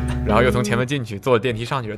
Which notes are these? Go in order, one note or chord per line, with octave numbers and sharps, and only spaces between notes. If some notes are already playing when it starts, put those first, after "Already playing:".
Already playing: C#2 B2
G#3